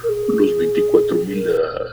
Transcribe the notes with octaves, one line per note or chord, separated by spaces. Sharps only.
A#4
G#4
A#4